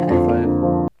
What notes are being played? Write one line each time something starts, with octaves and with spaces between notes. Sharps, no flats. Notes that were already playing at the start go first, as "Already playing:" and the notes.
Already playing: D3 F3
F2
A#3
D3
F3